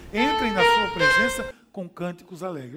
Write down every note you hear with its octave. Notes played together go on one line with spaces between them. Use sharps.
A4
A#4
C5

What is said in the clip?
Entrem na sua presença com cânticos alegres.